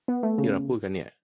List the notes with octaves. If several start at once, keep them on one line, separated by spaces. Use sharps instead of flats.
B3
A3
C#3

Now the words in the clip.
ที่เราพูดกันเนี่ย